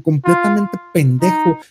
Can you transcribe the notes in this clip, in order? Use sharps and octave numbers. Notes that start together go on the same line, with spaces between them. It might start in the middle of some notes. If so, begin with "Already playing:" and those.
F4
D#4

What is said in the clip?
completamente pendejo,